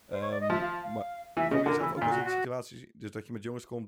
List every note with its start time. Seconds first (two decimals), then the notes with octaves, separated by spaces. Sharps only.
0.11 C5
0.21 C#5
0.31 D5
0.40 D#5
0.50 F3 E5
0.61 F5
0.83 F5
1.37 E3 E5
1.51 C#3 D#5
1.66 D3 A#4
1.80 E3 E4
1.95 F4
2.01 A#2
2.10 F#4
2.24 F#4